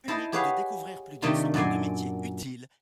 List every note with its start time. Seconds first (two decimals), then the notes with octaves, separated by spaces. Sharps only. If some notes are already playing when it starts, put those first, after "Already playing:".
0.08 E4 C5 D#5 A5
0.32 G4 G#4 B4 C#5 F5 F#5
1.22 C3 D#3 A3 D4 D#4 F4
1.54 F#2 A#2 D5 G#5 C6